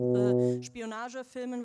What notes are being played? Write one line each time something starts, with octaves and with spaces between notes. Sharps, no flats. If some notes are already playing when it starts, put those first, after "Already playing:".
Already playing: B2